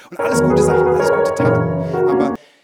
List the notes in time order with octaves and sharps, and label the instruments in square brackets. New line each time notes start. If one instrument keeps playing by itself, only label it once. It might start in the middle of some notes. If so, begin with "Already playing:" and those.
[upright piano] A#4 C#5
E2 D#3 F#3 A#4 C#5
G#4 B4
G#4
F#4 A#4
G#4 B4
A#4 C#5
A#4 C#5
F#2 C#3 E3 A#4 C#5
F#4 A#4
A#3 C#4